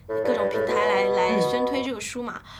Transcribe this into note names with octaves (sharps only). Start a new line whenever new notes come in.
A2
G2
G2
A2
B2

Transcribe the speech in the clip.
各种平台来来嗯宣推这个书嘛。